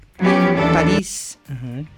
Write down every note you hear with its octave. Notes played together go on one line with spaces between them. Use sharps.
F#3 B3 C#4 G4
D#2 E3 D4 A4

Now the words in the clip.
em Paris, Uhum.